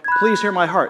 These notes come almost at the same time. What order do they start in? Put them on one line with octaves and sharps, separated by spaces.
G#6 B5 F#6